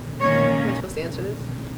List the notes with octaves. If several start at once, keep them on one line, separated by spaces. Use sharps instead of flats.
D#3 A#3 C#4 C#5